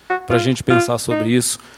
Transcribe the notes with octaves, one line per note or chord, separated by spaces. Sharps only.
F#4
F4
F4
D#4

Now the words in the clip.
para a gente pensar sobre isso,